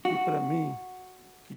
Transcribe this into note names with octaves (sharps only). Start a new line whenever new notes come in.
F#4